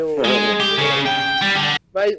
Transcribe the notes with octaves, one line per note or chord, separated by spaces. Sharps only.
G#3
G4
C#3
G5
G3
D3